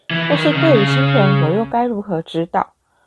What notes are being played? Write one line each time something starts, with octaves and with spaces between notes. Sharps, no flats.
E3
D#3
C#3
C#3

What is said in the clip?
或是对于新人，我又该如何指导？